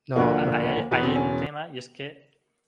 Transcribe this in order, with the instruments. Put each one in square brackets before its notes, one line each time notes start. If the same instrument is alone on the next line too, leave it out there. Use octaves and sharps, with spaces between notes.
[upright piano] D2 D3 F3 A#3
E1 E2 B2 B3
C4
C#4